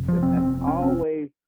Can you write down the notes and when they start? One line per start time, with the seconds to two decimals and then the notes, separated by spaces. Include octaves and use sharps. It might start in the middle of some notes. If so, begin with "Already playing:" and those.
Already playing: G1 F2 C3
0.08 F3
0.23 C4
0.37 C4
0.67 C#4
0.82 C4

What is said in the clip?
And that's always